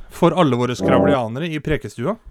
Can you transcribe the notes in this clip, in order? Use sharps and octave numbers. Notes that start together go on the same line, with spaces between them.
F#2 E3 G3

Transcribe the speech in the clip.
For alle våre skravlianere i prekestua.